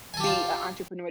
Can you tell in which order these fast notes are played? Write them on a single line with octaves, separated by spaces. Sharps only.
G#5 A4 G4 F5 F4